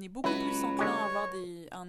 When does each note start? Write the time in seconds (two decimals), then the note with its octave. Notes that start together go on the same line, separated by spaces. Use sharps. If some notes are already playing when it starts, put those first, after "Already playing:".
0.24 C#2 F#3 E4 B4
0.79 D3 G#3 G4 C#5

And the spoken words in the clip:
est beaucoup plus enclin à avoir un